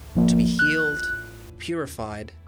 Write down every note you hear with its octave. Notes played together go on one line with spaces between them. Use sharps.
G#1 F3 A#3
F#6